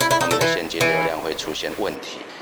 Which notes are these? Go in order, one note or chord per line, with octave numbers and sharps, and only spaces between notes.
E4
E4
D#4
A3
E3
E3